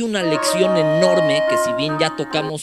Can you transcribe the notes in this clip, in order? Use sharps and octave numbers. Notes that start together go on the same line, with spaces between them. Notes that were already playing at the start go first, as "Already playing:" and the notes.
D#4 D#5
F4 C#5
D#4 D#5
C#4
C#4
F4
D#4
C4 G#4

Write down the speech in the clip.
una lección enorme que si bien ya tocamos